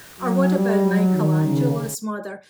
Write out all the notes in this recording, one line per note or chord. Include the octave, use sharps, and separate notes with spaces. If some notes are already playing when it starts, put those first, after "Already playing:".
F#3
G3
F#3
D#3
C#3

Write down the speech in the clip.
Or what about Michelangelo's mother?